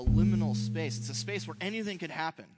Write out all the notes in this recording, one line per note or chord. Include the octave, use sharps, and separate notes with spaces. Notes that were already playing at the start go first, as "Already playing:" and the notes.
A#2 G#3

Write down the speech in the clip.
liminal space. It's a space where anything could happen.